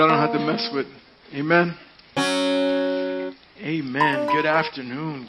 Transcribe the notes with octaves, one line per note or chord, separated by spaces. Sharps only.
A#3
F#3 C#4
A#5
D4
B5
A#4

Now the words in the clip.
I don't have to mess with. Amen. Amen. Good afternoon.